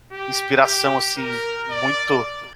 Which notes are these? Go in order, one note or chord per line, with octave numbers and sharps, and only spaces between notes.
G4
G4
A#4
D5